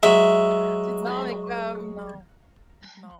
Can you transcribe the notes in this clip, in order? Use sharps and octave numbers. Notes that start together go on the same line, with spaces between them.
F#3 G#3 E5